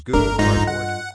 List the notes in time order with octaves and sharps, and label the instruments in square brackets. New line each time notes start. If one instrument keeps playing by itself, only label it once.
[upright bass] G1 C4 [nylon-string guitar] A3 D4 [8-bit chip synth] A#4
[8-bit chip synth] G#2 D#4 A#5 [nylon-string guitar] F4 D#5
[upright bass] G2
[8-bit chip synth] F#5